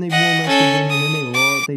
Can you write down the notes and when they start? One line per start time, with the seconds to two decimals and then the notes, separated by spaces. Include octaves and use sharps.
0.10 D#5 F#5
0.46 C#4 A4
0.90 D#6
1.34 D6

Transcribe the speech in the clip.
they won West Virginia, and then they lost. They